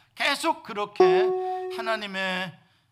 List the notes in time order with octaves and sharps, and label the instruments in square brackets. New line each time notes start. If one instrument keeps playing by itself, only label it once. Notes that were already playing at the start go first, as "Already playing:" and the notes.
[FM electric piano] F#4